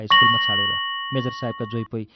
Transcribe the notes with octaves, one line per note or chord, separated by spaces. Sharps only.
C#6 A#6 F#7